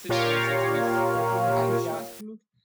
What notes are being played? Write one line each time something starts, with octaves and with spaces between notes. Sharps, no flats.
A#2 F4 G4 A#4 C#5 F5